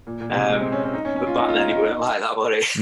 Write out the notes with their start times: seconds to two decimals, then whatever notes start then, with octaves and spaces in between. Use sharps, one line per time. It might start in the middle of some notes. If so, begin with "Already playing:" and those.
0.07 A#2
0.21 A#2
0.36 C3
0.50 G#3
0.61 C4
0.72 C#4
0.83 C#4
0.94 D#4
1.05 C#4
1.16 C#4
1.27 F4
1.38 D#4
1.49 F4
1.59 D#4
1.71 D#4